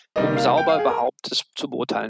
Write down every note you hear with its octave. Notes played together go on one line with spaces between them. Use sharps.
C3 D#3 G3 A#3 D#5
F5
G5
F5
G#4
A#4